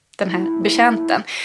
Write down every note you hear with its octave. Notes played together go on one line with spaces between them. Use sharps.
A2
A2
A#2
A2